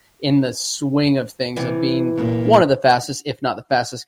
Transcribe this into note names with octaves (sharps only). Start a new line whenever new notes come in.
C3 E3
A#2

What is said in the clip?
in the swing of things of being one of the fastest, if not the fastest